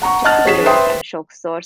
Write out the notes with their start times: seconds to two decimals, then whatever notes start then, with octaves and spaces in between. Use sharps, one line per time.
0.02 F#5 A#5 C#6
0.24 D#5 F#5 A5 F6 F#6 A6
0.45 C#4 G#4 B6 E7
0.65 B4 C5 E5 G5 C6 D#6